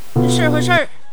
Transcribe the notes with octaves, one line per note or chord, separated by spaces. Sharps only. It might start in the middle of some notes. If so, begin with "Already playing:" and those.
B2 B3 F4 A4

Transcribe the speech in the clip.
这事儿和事儿，